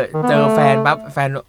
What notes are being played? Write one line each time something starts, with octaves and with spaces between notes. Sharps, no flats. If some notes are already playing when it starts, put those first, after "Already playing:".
D#3
B3
A3